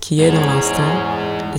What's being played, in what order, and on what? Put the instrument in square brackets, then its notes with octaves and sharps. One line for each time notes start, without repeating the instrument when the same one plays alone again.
[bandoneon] E2 [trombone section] G#2 C#4 [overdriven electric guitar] G#3 D#4